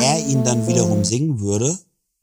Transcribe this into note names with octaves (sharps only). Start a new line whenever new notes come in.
A3
A3
F3